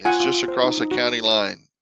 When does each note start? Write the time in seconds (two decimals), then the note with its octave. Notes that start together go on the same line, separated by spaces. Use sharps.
0.05 F4 F#5 G#5
0.20 F4
0.34 F4
0.48 C5
0.64 D#4
0.78 D#4
0.91 F#4